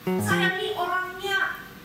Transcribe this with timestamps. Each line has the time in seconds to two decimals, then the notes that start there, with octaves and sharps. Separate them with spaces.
0.07 F#3
0.19 G#2
0.30 F3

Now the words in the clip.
Saya ini orangnya